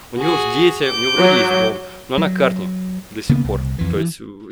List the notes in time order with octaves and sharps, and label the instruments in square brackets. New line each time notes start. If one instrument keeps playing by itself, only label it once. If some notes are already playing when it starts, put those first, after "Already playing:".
[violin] F#4 G#4
D6 G6
[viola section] F#3
[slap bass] F#3
C#3 A#3 B3
C2
F2 E3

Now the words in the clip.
У нее уже дети, у нее вроде есть дом, но она Карни до сих пор. То mm-hmm.